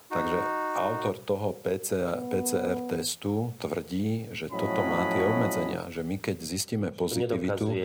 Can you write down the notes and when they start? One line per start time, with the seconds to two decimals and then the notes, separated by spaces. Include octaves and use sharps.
0.11 D#4 F#4
2.12 B3
4.52 A2 F3 F#3 C#4 D#5 B5